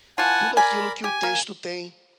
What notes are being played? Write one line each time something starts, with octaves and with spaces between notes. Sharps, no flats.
E3 F4 F#5 G#5 A5
A#4 D5 G#5 B5
G4 G#5
A#3